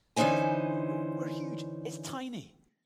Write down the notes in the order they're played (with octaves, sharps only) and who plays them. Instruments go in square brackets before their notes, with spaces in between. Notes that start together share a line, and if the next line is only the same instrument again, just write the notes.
[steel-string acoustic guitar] D3 E3 C#4 D#4 C5 G#5